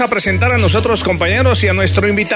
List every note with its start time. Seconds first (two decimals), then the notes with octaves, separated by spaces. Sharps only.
0.28 F#2
0.54 F#2
0.79 F2
1.31 F#2
1.82 F#2